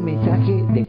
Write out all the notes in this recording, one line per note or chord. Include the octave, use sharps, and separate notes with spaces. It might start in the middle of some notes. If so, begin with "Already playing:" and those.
Already playing: A2
B2 A3 C4
A3